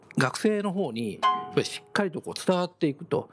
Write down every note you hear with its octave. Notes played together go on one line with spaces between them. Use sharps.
G#4 F#5 C6